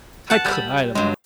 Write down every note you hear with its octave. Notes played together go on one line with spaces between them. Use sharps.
F#5 A5
G3 B5
G2 F#3 G#3